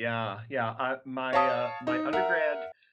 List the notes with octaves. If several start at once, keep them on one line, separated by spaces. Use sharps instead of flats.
C#5 F5 A5 D#6
D#4
A#4 E5 F#5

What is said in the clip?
Yeah. Yeah. Uh, my uh, my undergrad